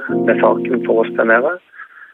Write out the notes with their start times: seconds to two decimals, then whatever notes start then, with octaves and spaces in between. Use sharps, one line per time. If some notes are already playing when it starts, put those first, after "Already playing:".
0.09 C3 F3 A#3 E4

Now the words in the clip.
med saken for oss der nede,